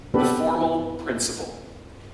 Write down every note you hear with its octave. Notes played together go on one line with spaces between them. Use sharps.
B3 C4 D4 G4 A4 B4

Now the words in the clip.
the formal principle.